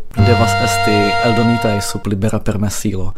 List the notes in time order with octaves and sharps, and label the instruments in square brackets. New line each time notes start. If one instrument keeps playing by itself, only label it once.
[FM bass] G2 [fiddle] A#4 F5